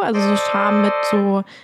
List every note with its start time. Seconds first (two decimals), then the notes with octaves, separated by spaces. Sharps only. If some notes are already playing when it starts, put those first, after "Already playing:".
0.14 A4 C5 D5 D#5 C6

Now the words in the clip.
Also so Scham mit so